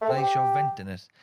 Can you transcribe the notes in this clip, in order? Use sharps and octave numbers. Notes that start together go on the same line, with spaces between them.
A3
C4
G4